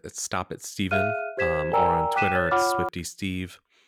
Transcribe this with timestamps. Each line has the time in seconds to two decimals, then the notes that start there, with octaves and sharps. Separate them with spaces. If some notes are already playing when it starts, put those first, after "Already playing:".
0.91 G#4 E5 F5 F6 F#6 D#7
1.37 G4 C5 G#6 B6 E7
1.73 A#4 D5 G5 G#5 A#5 E6
2.16 G5 D6 F#6 B6 D#7 E7
2.35 C#5 F#6 A6
2.51 F4 C#5 F#5 B5 D6 F6